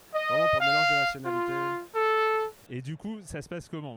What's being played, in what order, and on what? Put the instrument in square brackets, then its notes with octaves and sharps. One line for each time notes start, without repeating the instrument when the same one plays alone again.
[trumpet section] D#5
F5
F4
A4